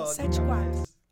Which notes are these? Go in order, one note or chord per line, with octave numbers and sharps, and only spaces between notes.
D#2 F3